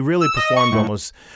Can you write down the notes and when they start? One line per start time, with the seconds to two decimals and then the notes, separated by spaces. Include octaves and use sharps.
0.21 E6
0.37 D#5
0.56 C#6
0.72 A2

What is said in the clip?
really performed almost